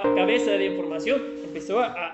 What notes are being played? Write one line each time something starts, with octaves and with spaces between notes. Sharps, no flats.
D4 A#4 C5